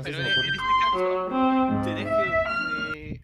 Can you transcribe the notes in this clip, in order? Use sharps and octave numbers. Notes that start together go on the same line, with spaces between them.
G6
C6
F#3
C4
G#2
E5
F6